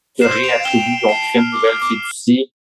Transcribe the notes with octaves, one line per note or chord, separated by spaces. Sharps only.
C5 C7 E7
D7 F7
F5
G5 E7 G7
D7 F7
A5 C7 E7
F6
D6
F6
D6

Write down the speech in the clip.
se réattribue, on crée une nouvelle fiducie.